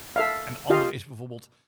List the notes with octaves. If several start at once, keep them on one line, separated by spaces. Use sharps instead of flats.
A4 E5 F5
F4 G4 D#5 F5